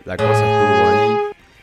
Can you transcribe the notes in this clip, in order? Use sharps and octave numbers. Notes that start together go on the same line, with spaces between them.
A2 G#4